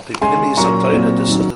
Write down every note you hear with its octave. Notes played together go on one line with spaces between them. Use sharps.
C#3 G#3 C#4 G#5 C6
A#2 F#3 A#3 C#4 A#5 C#6
A#2 F#3 C4
D#3 F#3 C#4